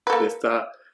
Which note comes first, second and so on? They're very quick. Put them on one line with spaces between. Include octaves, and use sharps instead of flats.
B4 A4 A#3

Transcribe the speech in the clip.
de esta